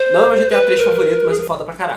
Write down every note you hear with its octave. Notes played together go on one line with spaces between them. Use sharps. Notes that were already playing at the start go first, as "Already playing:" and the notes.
Already playing: C5
B4
A#4
G#4